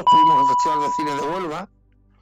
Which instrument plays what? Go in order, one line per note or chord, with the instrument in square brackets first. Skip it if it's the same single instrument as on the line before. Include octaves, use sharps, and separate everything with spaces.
[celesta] B5